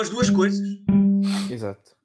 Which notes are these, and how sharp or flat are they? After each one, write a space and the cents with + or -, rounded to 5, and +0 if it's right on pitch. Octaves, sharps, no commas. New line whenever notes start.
G3 +30
G3 +15